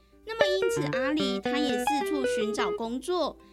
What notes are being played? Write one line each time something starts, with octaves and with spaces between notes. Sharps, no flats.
D5
A#4
D3
C5
G3
B3
B3
G#5
G4
B4
G#4
G#4